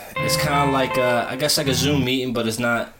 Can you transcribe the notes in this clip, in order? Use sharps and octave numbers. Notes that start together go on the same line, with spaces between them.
D#2 C#3 E3 C5
A4
C5
F#2 D#3 F#3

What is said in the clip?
It's kind of like uh, I guess like a Zoom meeting, but it's not.